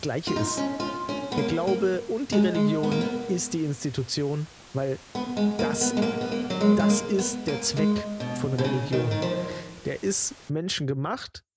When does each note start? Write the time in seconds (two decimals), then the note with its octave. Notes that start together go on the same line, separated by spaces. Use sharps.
0.27 F4
0.36 D#4
0.57 C#4
0.80 F4
1.09 C#4
1.32 B3
1.37 A#3
1.67 A#3
2.32 G#3
2.54 G#3
2.83 B3
2.91 A#3
3.01 B3
5.15 B3
5.37 G#3
5.59 A#3
5.81 B3
5.97 G#3
6.02 A#3
6.21 B3
6.32 A#3
6.50 F#3
6.61 G#3
6.79 G#3
6.90 A#3
7.19 B3
7.48 A#3
7.77 G#3
8.20 B2
8.58 B2
8.64 C#3
8.93 D#3
9.11 D#3
9.22 F3